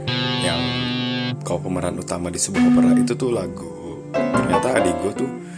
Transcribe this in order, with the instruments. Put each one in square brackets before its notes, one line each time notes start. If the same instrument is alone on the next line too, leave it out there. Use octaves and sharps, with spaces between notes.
[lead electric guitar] B2
[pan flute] B3
[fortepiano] B3 C#4 C5 E5
C2 A#2 C4 C6 F6
B4 A5 C#6
D4 E4 C5 C#5 F5
B3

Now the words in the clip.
yang kau pemeran utama di sebuah opera. Itu tuh lagu ternyata adik gue tuh